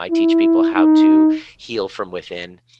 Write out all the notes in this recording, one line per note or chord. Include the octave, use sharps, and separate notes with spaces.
E4
D#4